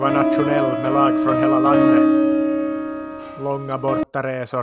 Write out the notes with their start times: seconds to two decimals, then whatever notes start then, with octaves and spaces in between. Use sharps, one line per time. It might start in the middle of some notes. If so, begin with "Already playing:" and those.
Already playing: C#4 D#4
0.10 E4
0.40 E4
0.84 D#4
1.28 D#4
1.65 C#4
1.74 D#4
3.88 D#4